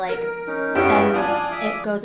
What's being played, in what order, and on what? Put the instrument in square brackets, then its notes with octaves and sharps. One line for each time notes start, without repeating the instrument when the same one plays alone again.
[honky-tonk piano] A#4
[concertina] C#4 D#4
[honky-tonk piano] G2 G3 E4 [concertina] B3 C#4 G5
[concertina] D4 D#6 [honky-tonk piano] F4 D5 G#5
[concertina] E5 D6 D#6